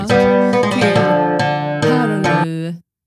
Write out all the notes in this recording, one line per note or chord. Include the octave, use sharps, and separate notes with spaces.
G3 B3
B3
G#3
G3
F3 G#3
D3 F3
D3
D#3
D3 F3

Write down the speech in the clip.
Liksom, så. till här och nu,